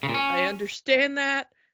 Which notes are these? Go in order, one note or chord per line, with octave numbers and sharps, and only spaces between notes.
C#3
A#2
C#4